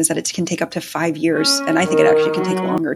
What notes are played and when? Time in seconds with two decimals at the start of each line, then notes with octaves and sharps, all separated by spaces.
1.33 C#4
1.82 D#3
2.35 F#3